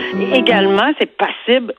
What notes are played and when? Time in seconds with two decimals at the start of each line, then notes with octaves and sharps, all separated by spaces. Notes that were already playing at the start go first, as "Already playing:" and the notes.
Already playing: B3 F#4
0.12 G3
0.31 E4
0.50 G3 G4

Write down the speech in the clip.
également, c'est passible.